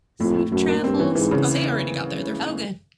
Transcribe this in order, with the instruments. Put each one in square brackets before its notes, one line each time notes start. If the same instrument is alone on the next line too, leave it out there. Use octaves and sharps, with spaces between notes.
[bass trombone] F2 [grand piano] A2
[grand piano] A2
[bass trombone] F#2 [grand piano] A2
[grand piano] A#3
[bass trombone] G2 [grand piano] C4
[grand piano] E3
[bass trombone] G#2 [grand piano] E3
[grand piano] C#3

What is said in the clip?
Safe travels. Oh, Safe- they already got there. They're fine. Oh, good.